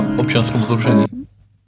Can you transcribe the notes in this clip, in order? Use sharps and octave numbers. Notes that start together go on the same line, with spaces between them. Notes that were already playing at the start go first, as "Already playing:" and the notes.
Already playing: C#3 G#3 D#4
A2 G#3 C#4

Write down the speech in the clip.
občianskom združení.